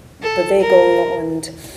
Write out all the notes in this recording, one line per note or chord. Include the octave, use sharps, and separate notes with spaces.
A4
A#4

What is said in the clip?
Bewegung und